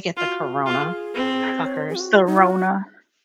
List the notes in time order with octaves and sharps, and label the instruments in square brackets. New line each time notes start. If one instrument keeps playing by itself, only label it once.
[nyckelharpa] F4 [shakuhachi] F#4
[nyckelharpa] F4 [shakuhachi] G#4
[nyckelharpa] C4
[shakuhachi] C#5
C5
G#4
F4
F#4
F4
D#4
F4
F#4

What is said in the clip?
get the corona fuckers. The Rona.